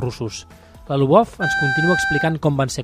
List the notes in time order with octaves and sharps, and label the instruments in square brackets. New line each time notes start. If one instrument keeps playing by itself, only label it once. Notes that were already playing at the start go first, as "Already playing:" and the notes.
[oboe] G5